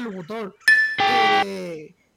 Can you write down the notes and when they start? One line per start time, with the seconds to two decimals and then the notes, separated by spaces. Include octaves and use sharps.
0.68 A6
1.00 G#4 G5